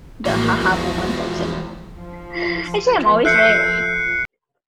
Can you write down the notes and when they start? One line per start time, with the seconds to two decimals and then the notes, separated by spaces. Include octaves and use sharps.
0.25 A#1 A2 E3 G#3 A#3 F#4
0.59 E2 F3
1.96 F3
3.25 A4 E5 F#6 G6 C7 C#7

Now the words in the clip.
the haha moment section. Actually, I'm always very